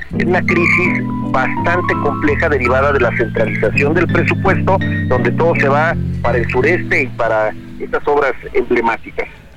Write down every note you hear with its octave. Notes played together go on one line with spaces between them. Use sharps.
G#2 E3 G3 A#3
G#2 E3 G3 A#3 D6
C6
C#6
C6
B2 G#3 B3 D4 B5
B2 G#3 B3 D4
G#2 F3 G#3 C4 E4 A#5
B5
C6
C#6
G#2 F3 G#3 C4 E4 E6
E2 B2 G#3 B3
E2 B2 G#3 B3 E6
F6
F#6
A#2 F3 A3 G6
A#2 F3 A3 G#6
G#2 D#3 G3 C4
G#2 D#3 G3 C4 A6
G2 E3 A3 D4
G2 E3 A3 D4 A#6
B2 F#3 A3 C#4
B2 F#3 A3 C#4
E2 C3 F3
E2 C3 F3 B6
A#2 G3 B3 E4